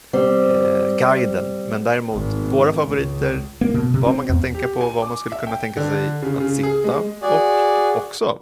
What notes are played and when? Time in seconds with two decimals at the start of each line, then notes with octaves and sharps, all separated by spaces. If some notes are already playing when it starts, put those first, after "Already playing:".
0.13 G3 C4
2.12 G#1
2.86 C#2
3.61 A#3
3.74 B2
3.94 C3
4.06 C4
4.29 E2
4.55 G4
4.81 G#5
5.02 D6
5.32 E5
5.47 G5
5.77 D3
6.22 C#3
6.40 C#3
6.63 G#4
6.84 G#3
7.22 F#4 G#4 D5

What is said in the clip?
eh, guiden, men däremot våra favoriter, vad man kan tänka på, vad man skulle kunna tänka sig att sitta och också